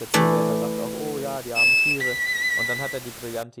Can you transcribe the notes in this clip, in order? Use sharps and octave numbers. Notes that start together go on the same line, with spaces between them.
E3 A3 D5
E7
B6